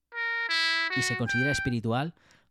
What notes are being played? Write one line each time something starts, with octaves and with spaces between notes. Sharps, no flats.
A#4
E4
F#4
G5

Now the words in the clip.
y se considera espiritual,